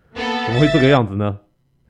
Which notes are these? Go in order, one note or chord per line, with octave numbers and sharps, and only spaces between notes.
A#3 B3 A4
G#1 E5 A6